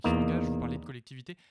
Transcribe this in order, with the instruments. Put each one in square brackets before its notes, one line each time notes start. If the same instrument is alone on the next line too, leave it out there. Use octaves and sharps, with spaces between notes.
[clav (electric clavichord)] E2 A#3 D#4